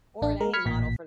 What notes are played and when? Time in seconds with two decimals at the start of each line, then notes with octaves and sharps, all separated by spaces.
0.22 A1 D4
0.41 G#3 A#4
0.53 B5 F6 G#6 B6 C#7
0.66 A1 A#2 B6